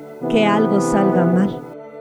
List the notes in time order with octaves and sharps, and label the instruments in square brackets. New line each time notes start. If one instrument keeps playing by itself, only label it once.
[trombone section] C3 E3 B3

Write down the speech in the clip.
que algo salga mal,